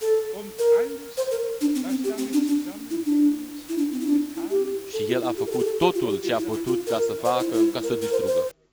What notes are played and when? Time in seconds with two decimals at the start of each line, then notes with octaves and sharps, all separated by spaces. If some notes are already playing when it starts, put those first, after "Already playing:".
0.01 A4
0.59 A#4
1.17 C5
1.31 A#4
1.61 D4
1.75 C4
1.89 C4
2.04 G4
2.18 C4
2.33 D4
2.47 D4
2.90 E4
3.05 D4
3.69 E4
3.78 D4
3.92 C4
4.01 E4
4.07 D4
4.36 E4
4.50 G4
4.93 A4
5.08 F4
5.22 E4
5.37 G4
5.47 A#4
5.51 A4
5.60 G4
5.66 A4
5.80 G4
5.95 F4
6.09 G4
6.24 F4
6.39 E4
6.53 E4
6.67 F4
6.87 A#4
7.25 C5
7.40 E4
7.54 E4
7.83 A#4
8.02 A#4
8.12 C5
8.27 C5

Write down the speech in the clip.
Und alles, was damit zusammenhängt, getan. Și el a făcut totul ce a putut ca să facă, ca să distrugă.